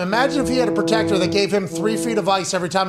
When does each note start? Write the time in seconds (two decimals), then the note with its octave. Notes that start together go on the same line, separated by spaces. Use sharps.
0.11 E3
1.71 E3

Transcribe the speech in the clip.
Imagine if he had a protector that gave him three feet of ice every time